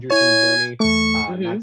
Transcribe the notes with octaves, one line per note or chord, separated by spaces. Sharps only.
E4 C#5 G#5
E2 A3 C#6